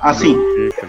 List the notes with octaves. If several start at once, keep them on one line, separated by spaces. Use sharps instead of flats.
G4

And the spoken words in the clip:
Assim, modifica.